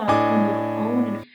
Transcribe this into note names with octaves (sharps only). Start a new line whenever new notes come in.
A2 D4 D#5 G#5 D6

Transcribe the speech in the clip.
out on your own in a